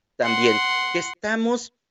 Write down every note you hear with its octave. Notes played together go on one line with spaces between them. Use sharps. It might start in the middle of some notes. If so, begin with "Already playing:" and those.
F#5 C6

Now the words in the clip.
también que estamos